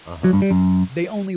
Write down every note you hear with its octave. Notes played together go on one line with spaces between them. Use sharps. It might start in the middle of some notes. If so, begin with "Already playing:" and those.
F#3
G2
G3
F#2